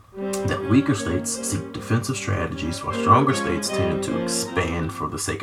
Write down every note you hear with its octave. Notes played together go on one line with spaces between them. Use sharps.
G3 C4
G3 C#4
D#3 A#3 C#4 C#5
G3 A#3 C#4 C5
G3 C4
G3 C#4
G3 C#4
G3 A#3 C#4 C5
F3 G#3 C#4 C#5
G3 C4 D#5
F3 A#3 C#4 C5
F3 C4 A#5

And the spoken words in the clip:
that weaker states seek defensive strategies while stronger states tend to expand for the sake